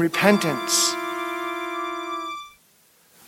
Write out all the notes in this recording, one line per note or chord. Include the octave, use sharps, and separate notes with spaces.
E4 F4 D6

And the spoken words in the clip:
repentance?